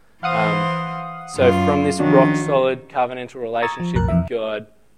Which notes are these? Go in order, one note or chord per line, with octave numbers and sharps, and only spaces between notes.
E3 C5 F5 F#5 D#6
F#2 F4
D#3 F3 C#4 D4 F#4
A#5 C#6 D#6 E6 G#6 A6
F3
B1 F2 A2 A#4 F#6
F2 E3 E5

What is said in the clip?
Um, so, from this rock solid covenantal relationship with God,